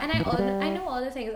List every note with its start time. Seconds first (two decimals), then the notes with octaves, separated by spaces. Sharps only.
0.13 A2
0.20 E3
0.26 G2
0.32 E3
0.39 G3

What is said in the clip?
And I all I know all the things.